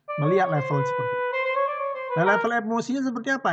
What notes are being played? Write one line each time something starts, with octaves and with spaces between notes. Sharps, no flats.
D5
C#5
C#5
C5
B4
C5
C5
C#5
D5
C#5
C5
B4
A#4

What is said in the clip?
melihat level seperti itu. Nah, level emosinya seperti apa?